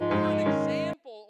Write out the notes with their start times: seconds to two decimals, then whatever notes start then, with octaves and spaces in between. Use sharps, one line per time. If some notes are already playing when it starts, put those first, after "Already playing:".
Already playing: G#2 F3 G#3
0.11 G#2 F3 G#3
0.46 D#3 G#3 C#4